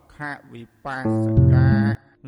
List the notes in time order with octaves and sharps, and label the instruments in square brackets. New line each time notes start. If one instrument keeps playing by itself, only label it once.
[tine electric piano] A2
[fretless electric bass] F2 C3
G#3